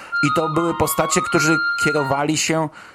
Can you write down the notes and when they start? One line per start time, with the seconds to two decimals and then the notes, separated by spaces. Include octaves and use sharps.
0.12 F6
0.26 D#6
0.40 D#6
0.54 C6
0.69 A#5
0.82 C#6
0.97 C#6
1.11 D#6
1.25 F6
1.97 A#5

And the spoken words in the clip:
I to były postacie, którzy kierowali się